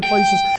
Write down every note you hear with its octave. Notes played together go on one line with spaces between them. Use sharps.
G5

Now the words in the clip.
places.